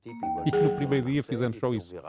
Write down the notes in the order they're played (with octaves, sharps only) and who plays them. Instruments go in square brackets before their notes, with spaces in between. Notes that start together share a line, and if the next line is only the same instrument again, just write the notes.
[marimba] A#3
D#2
D#3
[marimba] F#3 [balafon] G#4